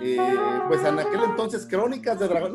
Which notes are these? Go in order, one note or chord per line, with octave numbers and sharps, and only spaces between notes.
F#4
G4
G#4
G4
F#4
F#4
G4
G#4
A#4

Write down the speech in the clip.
eh, pues en aquel entonces Crónicas de Dragón.